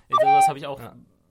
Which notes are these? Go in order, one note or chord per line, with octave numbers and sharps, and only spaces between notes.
D6
D#5
G5